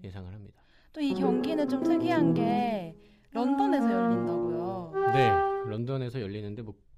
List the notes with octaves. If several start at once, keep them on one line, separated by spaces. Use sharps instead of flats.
F#3
G#4
C4
C4
E4
B2
E3
G#3
C#4
A#3
A#2
G4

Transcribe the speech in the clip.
예상을 합니다. 또 이 경기는 좀 특이한 게 런던에서 열린다고요. 네, 런던에서 열리는데 뭐